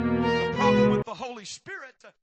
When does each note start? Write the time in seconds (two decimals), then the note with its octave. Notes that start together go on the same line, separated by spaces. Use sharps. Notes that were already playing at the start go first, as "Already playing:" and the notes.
Already playing: E2 B2 A#3
0.22 A#4
0.56 C#2 B2 G#3 B4